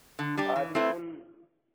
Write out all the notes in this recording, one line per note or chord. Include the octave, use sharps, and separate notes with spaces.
D3
G3 D4 G4
E3
A3 C4 E4 B4